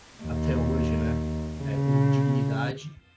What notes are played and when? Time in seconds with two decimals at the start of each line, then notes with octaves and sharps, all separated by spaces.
0.24 D#2
1.62 C#3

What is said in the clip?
até hoje, né, é, com dignidade